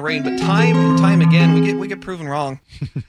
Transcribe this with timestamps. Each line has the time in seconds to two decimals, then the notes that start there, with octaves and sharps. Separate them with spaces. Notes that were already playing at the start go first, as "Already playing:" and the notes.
0.08 C4 E5
0.24 C4 F#4 F#5
0.41 E3 G#4 G#5
0.57 E3 A4 A5
0.74 C4 C5 C6
0.90 E3
1.07 E3
1.24 E3
1.40 C4 G#4 G#5